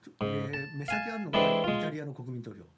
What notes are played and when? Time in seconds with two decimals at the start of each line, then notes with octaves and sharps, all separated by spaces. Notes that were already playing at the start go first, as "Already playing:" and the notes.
0.21 G#2
0.53 A5
0.88 F5 G#5 A5
1.33 E3 G#3 C4 D4 E4 A4
1.64 G#3 F4